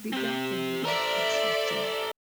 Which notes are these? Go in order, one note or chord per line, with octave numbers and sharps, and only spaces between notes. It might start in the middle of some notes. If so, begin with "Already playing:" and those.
C4 G4
A4 C5 D5 E5 A#5